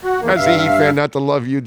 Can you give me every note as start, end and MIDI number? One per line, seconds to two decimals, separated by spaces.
0.04 0.21 66
0.21 0.31 40
0.21 0.31 58
0.36 0.91 43
0.36 0.91 76
0.36 0.91 77